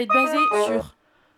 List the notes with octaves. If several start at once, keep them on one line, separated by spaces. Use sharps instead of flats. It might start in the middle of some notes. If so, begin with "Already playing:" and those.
D#6
D#4
D#6
G#3
A2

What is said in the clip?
être basée sur